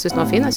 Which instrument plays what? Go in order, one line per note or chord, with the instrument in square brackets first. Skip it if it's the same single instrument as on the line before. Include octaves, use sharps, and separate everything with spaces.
[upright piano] A2 G3 C4 E4 F#5